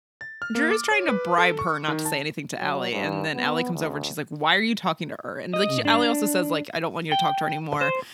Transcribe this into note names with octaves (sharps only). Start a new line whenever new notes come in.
A6
F6
A#3
D6
C#5
B4
A4
C#6
D#3
A5
F#3
G2
B3
D2
D#5
D4
G5
C5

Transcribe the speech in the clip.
Drew's trying to bribe her not to say anything to Allie, and then Allie comes over and she's like, "Why are you talking to her?" And like, she, Mhm. Allie also says, "Like, I don't want you to talk to her anymore."